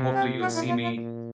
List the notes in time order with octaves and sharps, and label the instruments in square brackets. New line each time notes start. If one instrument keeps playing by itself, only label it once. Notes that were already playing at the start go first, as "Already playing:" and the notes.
Already playing: [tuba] C3
[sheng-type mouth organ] G4
[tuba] A#2 [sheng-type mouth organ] F#4
[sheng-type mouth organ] E4
F4
F4
[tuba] A#2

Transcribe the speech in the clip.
Hopefully, you'll see me.